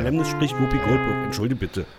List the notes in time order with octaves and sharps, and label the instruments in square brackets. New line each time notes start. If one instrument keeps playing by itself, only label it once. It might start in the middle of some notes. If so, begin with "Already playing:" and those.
[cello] D3 [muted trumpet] F4
[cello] C3 [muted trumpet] G#4
[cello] C3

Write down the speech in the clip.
Lemnitz spricht Whoopi. Goldberg. Entschuldige bitte.